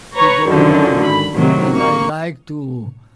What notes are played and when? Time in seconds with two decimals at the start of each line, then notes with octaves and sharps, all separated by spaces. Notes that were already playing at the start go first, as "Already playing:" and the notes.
0.14 B4 C#5 A#5 C#6
0.47 F#2 D3 D#3 F3
1.02 B5
1.35 A2 C3 D#3 F#3
1.74 A#3 C#6